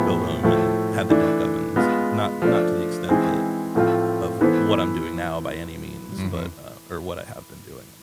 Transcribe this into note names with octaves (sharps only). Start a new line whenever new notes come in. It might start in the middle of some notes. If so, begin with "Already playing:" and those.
Already playing: A2 F3 B3 E4 G#4
A2 F3 A3
E3 A3 D4
G#3 B3 F4
F3 A3 D4
E3 G#3 C4 G#4
A2 F3 A3 C4 F4
E3 B3 E4 A4 C5